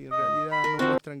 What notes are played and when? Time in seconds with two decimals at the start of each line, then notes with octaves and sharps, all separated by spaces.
0.12 D#5
0.52 B5
0.64 A#4
0.79 F3 C4 F#4